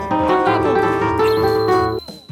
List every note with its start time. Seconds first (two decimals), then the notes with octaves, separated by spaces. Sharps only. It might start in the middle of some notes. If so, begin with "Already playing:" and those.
Already playing: G3
0.11 C4 D#4
0.28 C4 F#4
0.46 A2 G4
0.65 A2 A4
0.75 G4
0.83 A2 A4
1.01 A2 A#4
1.19 A2 A4
1.37 A2
1.43 G4
1.55 A2
1.68 A2 F#4